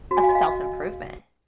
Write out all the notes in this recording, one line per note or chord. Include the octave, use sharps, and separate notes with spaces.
F#4
G#5
F5
D#5
F5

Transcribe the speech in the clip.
of self improvement.